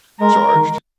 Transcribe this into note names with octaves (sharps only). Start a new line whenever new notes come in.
G#3 A#4
D#3